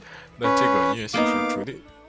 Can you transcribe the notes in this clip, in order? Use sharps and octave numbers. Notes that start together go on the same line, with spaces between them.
C#4 B4
A#3 B3 D#4 F5 D6